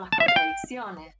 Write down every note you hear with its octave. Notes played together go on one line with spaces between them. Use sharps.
A5
E5
F5
G5